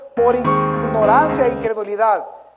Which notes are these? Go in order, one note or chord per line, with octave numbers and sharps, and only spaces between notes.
D#2
D#3 G#3 C4 C#6
D#2
D#3 G#3 C4
C#2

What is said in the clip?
por ignorancia e incredulidad.